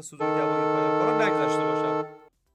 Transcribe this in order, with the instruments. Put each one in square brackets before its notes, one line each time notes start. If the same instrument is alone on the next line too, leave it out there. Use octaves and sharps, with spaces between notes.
[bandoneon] D#3 A4